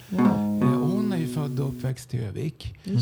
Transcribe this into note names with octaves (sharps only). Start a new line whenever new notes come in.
B2
G#2
B2